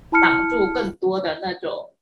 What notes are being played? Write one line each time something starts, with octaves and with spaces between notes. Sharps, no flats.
E4 A5 B5 F6 C#7